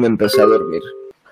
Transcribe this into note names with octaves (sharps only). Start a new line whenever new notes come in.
C5
G4
A4